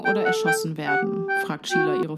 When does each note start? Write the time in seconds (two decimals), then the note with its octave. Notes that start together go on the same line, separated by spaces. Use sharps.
0.05 A4 G5
0.25 F#5
0.47 G5
0.87 G4 F#5
1.29 G5
1.71 F#4 G5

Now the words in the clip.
oder erschossen werden? fragt Sheila ihre